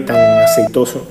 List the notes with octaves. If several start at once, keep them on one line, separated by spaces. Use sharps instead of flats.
E5